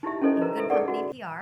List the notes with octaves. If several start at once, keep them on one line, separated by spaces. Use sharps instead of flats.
D#4 E4 G4 E5
C#4 D#4 E4 A4 C5 D#5
B4 C5 A#5
A4 E5
D#4 G#4 A4 D5 F#5
F#4